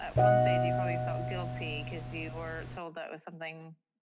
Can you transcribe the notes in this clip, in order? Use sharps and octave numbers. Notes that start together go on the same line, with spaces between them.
B2 D#5 F#5